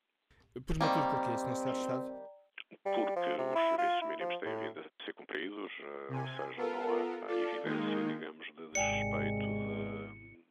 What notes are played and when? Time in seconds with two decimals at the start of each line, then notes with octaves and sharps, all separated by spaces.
0.81 D#3 G3 A#3 C4 D5 G5 A#5
2.86 G3
3.16 F3
3.38 C3
3.55 E4
3.78 F4
4.02 E4
4.21 F3
4.46 A2
6.09 C3 G#5
6.57 B3 F4 A4 A#4
7.27 F4 A4 D5
7.63 D#3 G#3 A#3 D#4
8.75 G#1 C3 G#3 D5 G5 G#5 C#7